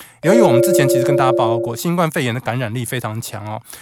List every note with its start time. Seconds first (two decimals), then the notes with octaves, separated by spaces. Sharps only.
0.23 F4 C#5 D5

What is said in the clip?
由于我们之前其实跟大家报告过，新冠肺炎的感染力非常强哦，